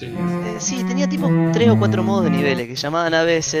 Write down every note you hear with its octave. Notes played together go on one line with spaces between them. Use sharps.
F3
F#3
E3
A2
F3